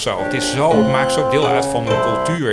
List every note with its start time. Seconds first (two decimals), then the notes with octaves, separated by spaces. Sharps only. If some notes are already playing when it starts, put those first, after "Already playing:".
0.17 A#1 D4 G4 C#5
0.71 A2 C4 F4 F#6
1.42 C#3 G#4 C#5 F#5
1.87 C2 C4 E4 A4 C5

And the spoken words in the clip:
zo. Het, is zo, het maakt zo deel uit van een cultuur.